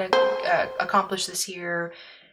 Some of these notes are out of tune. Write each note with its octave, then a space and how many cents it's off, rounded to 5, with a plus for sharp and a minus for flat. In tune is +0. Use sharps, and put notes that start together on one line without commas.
C5 +0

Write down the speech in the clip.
to uh, accomplish this year.